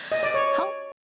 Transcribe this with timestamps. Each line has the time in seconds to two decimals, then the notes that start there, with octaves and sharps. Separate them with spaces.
0.12 D#5
0.23 D5
0.34 C#5